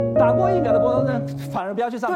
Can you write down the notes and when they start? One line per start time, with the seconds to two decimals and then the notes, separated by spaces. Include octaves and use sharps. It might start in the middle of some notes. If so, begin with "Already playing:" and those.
Already playing: A#2 G#3 C#5
0.16 A#2 D#5
0.43 F5
0.57 C#4
0.64 F5
0.70 D#5
0.97 C#3 C#5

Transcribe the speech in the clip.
打过疫苗的国中生反而不要去上课。